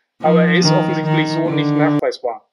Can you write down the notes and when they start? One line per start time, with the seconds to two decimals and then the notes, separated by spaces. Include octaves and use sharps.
0.21 F3
0.63 D#3
1.04 D#3
1.47 D3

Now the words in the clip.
aber er ist offensichtlich so nicht nachweisbar.